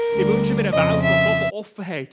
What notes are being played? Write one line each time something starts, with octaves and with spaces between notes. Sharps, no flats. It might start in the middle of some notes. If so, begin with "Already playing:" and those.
Already playing: A#4
D2 D3 G3
F2 C#3 F3 D#5
E5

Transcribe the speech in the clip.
Ich wünsche mir eine Welt, die so von Offenheit